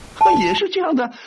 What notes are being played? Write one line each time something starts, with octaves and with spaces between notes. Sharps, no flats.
A5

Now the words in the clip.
也是这样的。